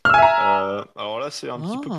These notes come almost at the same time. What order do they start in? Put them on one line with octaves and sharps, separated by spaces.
F6 E6 G#5 E5 A#5